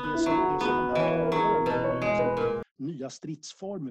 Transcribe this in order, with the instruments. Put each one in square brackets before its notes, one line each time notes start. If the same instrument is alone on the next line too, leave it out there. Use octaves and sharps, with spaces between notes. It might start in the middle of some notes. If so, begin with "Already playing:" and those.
Already playing: [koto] B3
[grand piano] E4
[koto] F#3 [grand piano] E4
[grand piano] F#4
G#4
[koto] B3 [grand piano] F#4
[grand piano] D#5
[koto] E3 [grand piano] C#5
[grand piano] B4
A#4
[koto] F#3 [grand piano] G#4
[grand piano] A#4
[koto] B2 [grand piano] B4
[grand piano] C#5
[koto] G#3 [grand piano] D#5
[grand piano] B4
[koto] A#2 [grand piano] A#4